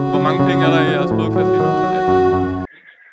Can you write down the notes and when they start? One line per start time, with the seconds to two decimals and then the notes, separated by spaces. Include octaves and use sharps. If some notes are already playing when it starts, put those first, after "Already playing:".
Already playing: C#3 F#4
0.14 F#3
0.40 C#3
0.63 D4
0.87 F3
1.11 A2
1.36 F#3 F#4
1.60 D#3
1.83 F#3
2.08 F#2
2.33 F#2